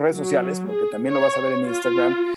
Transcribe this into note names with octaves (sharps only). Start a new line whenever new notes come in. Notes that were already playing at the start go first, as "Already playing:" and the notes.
F#3
G#4
C#5
F4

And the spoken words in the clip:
redes sociales, porque también lo vas a ver en Instagram,